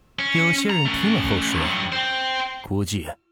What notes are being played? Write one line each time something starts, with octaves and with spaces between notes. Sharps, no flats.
C#4
A#5
A3 C#4
G2 F#3
C5 G5